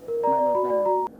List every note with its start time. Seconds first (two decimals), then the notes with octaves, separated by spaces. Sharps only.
0.08 A#4
0.23 D5 A#5
0.39 D5
0.55 F#4 B5
0.70 D5
0.85 F#4 A#5